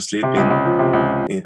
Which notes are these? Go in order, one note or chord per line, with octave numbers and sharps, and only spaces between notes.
C3
C#2
C#2
F3
C3
C#2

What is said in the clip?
sleeping eh,